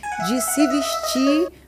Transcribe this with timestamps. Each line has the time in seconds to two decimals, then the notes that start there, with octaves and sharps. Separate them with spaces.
0.03 G#5
0.12 F#5
0.20 E5
0.37 E5
0.48 F#5
0.60 E5
0.70 D#5
0.82 E5
0.92 E5
1.03 D#5
1.16 D#5
1.27 C#5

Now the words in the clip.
de se vestir